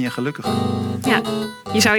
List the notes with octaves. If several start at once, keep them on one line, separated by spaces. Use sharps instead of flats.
B4
G2 B2 D#3 G#3 A3 D#5
C#2 D3 D#3 A3 A#3
C#3 A3 E4 G#4
B4
G2 D#3